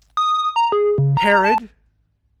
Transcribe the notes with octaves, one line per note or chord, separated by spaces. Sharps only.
D#6
A#5
G#4
C#3
A#5
A5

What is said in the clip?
Herod,